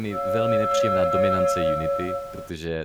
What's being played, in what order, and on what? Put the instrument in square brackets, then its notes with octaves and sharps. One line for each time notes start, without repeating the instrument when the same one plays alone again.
[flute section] C#5 F5 E6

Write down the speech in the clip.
mi velmi nepříjemná dominance Unity, protože